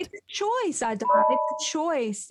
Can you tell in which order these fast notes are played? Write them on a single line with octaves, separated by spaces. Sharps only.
B5 D5 D#5 A5